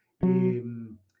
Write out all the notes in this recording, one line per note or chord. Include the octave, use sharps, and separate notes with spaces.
F#3